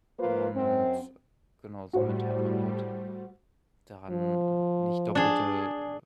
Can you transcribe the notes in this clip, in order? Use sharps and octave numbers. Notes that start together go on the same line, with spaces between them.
F3 A#3 F4 B4 C5
F#2 C4
A2 G3 F#4 C5
F3
D4 G#4